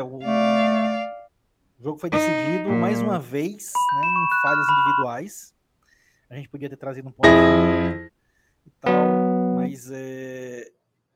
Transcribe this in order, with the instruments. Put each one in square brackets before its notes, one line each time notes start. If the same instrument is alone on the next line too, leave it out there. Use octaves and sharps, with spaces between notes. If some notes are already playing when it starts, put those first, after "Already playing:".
[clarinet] A3 [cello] D5 F5
[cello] D#4
A#2
[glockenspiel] B5
G6
E7
C#6
F#6
F6
B5
C6
[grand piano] F2 E4 G#4 A#6
[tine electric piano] F#3 B3